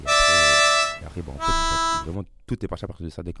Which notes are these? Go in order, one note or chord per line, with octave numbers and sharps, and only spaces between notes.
D5 E5
E4